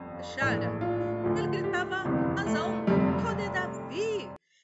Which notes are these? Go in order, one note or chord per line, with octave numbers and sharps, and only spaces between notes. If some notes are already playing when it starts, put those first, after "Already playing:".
Already playing: G1 F2
A#1 A2 E3
F4
D2 D3 F3
G4
G1 F2 C3 E3
A3
F1 F2 C3 G3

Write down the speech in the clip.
achara. Ele gritava um, Hijo de Davi,